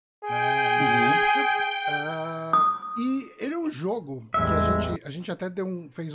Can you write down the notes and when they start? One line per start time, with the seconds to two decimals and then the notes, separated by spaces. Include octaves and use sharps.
0.24 G#4 G5
2.53 D#6
4.34 A1 E2 G3 G#3 E5